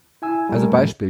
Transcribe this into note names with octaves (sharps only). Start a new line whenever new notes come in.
E4 G#5 E6
G3 A3 A#4
F#2 A2 F3